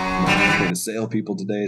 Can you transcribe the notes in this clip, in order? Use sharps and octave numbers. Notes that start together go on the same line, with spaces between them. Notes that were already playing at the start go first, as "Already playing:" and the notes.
Already playing: F#2 F#3
G2 G3
G2 G3
E3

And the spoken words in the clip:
met with the point of sale people today.